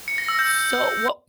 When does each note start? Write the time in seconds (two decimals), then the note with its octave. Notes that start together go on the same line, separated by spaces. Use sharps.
0.08 C#7
0.18 A#6
0.28 E6
0.39 G6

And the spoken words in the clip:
So, what